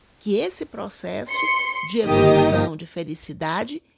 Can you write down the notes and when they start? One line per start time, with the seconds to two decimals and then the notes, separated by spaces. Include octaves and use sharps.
1.29 C6 C#7
2.04 G1 D#3 A#3 D#4 G4 D#6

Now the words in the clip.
que esse processo de evolução, de felicidade,